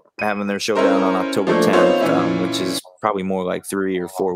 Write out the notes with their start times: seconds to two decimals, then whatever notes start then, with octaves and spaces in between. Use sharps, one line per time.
0.19 D#7
0.75 C#4 E4 A#4 C5
1.47 F3 A3 A#3 D4
1.73 B3 C4 D#4 F4 C5 C#5
2.01 A#2 E3 C#4 E4